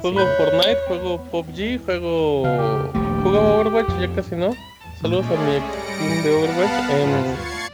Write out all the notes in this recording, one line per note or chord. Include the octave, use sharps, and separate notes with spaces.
C#5 B5 F#6 G6
C#3 F5
G4
D#1 A#1 A3 G4
F2
G#3 A3 C#4 G#4 D5
G3 A#6 C#7 D7
B3 F5 F#5 A5 B5
F4
C#6 G#6 A6 C7 C#7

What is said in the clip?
juego Fortnite, juego PUBG, juego... Jugaba Overwatch, ya casi no. Saludos a mi ex team de Overwatch. Em, Ah, sí.